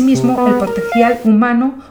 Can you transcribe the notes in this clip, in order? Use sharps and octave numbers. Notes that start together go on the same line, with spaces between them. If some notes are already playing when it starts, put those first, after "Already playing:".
C3
B3
A#4
F5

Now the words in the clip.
mismo el potencial humano